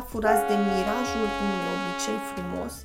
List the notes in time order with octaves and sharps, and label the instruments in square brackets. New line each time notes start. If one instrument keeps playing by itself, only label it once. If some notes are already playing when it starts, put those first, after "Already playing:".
[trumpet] C#4 [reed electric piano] G#4 F5 F#5